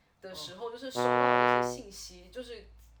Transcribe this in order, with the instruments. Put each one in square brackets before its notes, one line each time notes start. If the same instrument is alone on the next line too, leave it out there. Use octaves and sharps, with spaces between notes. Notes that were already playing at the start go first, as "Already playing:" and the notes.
[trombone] B2